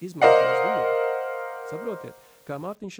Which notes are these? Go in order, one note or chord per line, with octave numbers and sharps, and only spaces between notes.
A#4 C5 D5 D#5 F5 F#5